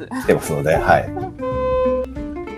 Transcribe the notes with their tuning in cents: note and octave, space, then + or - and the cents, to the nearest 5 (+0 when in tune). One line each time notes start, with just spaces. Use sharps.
C5 -35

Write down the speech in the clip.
来てますので、はい。